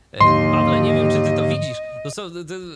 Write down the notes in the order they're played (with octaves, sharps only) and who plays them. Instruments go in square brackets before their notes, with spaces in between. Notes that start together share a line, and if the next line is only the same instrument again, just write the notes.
[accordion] D#2 [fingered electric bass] G#2 D3 F3 [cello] D#5 [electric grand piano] C6